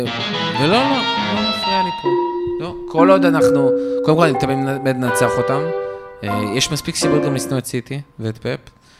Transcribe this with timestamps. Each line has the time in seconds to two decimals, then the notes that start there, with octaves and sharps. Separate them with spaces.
0.06 A#2
0.20 G#3
0.33 E3
0.56 A5
0.73 C3
0.93 A#4
1.17 G#2
1.37 E5
1.64 A#5
2.05 F4
2.98 C#4
3.40 B4
4.22 G4
4.35 G5
5.05 G4 B4 D5
6.27 F5 C6
7.01 C#4 F4 C5 D5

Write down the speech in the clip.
ולא, לא, לא מפריע לי פה. לא, כל עוד אנחנו, קודם כל אני תמיד מנצח אותם. אה, יש מספיק סיבות גם לשנוא את סיטי ואת פפ,